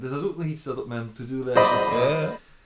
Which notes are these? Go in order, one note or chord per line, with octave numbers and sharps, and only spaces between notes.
C5 D5 D#5 B5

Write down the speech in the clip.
Dus dat is ook nog iets dat op mijn to-do-lijstje staat. Ja,